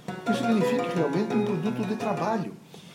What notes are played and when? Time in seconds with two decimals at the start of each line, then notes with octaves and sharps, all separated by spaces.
0.08 F#3
0.26 B2 F5
0.34 C#5
0.43 F#3 F5
0.52 D#5
0.60 C#3 B4
0.79 F3
0.96 C#3
1.13 F3
1.30 B2 G#4
1.49 F#3
1.66 B2
1.83 F#3
2.00 A#2 G#4
2.17 F3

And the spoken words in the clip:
que signifique realmente um produto de trabalho.